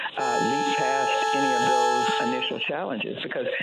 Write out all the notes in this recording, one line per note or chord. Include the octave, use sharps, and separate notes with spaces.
A4 G#5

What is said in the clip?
uh, leap past any of those initial challenges because